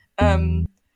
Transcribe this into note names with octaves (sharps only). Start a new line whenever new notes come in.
E2